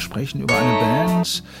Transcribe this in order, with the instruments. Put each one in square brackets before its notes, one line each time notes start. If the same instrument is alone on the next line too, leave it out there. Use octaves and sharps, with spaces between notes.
[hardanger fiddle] A3 D#4 [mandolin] C#5